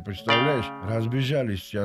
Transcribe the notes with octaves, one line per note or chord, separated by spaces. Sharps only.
C#3 D5 F5 G5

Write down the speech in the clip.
представляешь, разбежались все